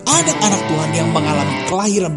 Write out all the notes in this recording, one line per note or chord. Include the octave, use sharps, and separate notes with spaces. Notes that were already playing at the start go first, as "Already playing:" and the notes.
D3
E3
D3
A2
G2
G2
C3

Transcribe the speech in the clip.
anak-anak Tuhan yang mengalami kelahiran